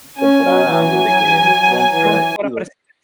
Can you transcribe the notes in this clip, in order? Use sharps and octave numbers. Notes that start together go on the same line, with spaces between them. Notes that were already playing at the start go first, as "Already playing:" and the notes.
C#4 G#5
F#3
E3
F#3 G#5
F#3
E3
F#3
F#3
E3